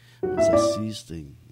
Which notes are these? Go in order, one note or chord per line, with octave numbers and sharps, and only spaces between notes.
F#3 F#4
A2 E5
A2 D5